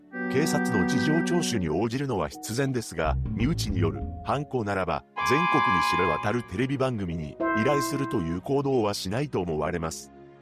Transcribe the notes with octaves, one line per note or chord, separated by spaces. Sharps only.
F#3 B3 G4
C2
A2
A1
G#1 G2
E2
G#5 B5 C6 D6
E4 C5 E5